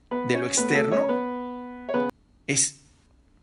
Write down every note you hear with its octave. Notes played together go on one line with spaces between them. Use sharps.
B3 B4
C#4 C#5
A2 A3 B3 B4
F#4
A3 A4
C#4 C#5
B3 B4
C#5
C#3 B3 B4